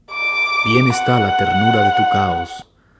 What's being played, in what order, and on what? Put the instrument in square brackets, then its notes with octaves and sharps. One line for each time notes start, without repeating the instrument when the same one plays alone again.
[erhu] D6
F#5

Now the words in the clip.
Bien está la ternura de tu caos,